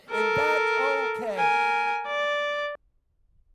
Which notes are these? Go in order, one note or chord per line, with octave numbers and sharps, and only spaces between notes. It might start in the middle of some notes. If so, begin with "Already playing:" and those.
A4 A#4
A#4 G#5
D5